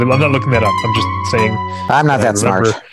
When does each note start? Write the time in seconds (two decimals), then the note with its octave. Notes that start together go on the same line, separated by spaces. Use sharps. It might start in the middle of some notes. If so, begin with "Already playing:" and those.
Already playing: G#2 C6
0.12 G#2 C#6
0.54 F#2 B5
0.65 C6
0.78 B5
0.96 F#2 C#6
1.37 F#3 B5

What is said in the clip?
I'm not looking that up. I'm just saying. I'm not I that smart.